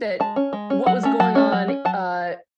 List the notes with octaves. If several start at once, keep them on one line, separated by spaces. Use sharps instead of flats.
G#3 A5
C#4
G#3
C#4
F#3 F#5
A3 C#4
F#3 A5
A3 C#4
F#3
C#4
F#3 A5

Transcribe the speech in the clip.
that what was going on, uh,